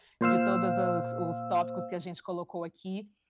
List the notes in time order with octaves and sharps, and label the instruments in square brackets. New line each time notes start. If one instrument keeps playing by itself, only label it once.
[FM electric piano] A#2 C5 F5 E6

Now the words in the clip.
de todos os, os tópicos que a gente colocou aqui,